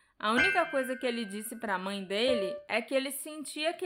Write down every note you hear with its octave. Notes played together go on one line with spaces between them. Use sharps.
F#6 G6 C7 D7 E7
D5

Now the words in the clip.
A única coisa que ele disse para a mãe dele é que ele sentia que